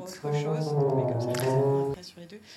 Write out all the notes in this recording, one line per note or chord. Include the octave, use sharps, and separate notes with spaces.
D3
D#3
D3
C#3
C3
B2
A#2
B2
B2
C3
C#3